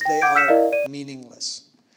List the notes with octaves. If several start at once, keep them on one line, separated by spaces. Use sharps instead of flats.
G5 A#6
F#5 D6 G6 G#6 D7
E6 F6 G6 B6 C#7 E7
E4 A#4 D5 D#5 F5
D5 D#7